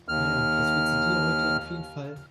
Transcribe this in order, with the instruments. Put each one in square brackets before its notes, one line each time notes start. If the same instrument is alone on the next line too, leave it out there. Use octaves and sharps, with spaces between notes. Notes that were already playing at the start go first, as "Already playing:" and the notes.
[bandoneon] D#2 F6